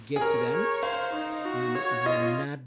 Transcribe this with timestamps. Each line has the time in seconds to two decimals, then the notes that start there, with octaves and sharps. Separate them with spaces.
0.16 G#4
0.21 A#4 C#5
0.52 C#5
0.83 C5 F5
1.14 D#4
1.45 F#4
1.75 C#5
2.06 F4 D#5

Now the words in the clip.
give to them um, will not